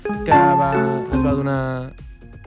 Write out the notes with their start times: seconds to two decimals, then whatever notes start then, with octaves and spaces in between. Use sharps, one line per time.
0.05 G#3 G#4
0.32 F3 C#4 F4 A5
0.72 A3 F#4 A4
1.12 C#2 C4 D#7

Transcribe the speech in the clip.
que va, es va donar